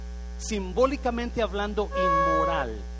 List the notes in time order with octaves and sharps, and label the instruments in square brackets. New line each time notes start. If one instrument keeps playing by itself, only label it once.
[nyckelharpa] C#5